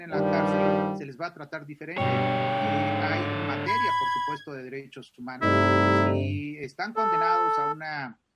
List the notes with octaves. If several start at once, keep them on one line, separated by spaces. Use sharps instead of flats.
G2 D#3 F3 G3
G2 B2 D3 G3 C#5 G5
G#2
B5 G#6
G2 C3 G3 A3 D#4 E4
A4